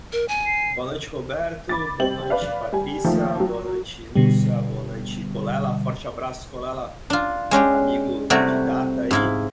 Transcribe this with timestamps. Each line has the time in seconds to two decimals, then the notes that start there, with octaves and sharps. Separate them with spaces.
0.12 A#4
0.28 G#5
0.46 C7
1.69 B5 D6 A6
2.00 G3 C4 F#7
2.30 B4 D5 F5
2.72 G3 G#5
3.04 D#3 F3 A3 A#3
3.40 F#3
4.16 B2 D3 G3
7.10 D4 F4
7.51 G#3 C#4 D4 G4
8.30 C3 G3 A3 E4 F#4
9.11 G#2 E4 F5